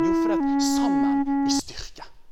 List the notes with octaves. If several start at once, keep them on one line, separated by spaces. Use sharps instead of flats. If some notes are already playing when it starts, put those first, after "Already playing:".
Already playing: E4
C#4
C#4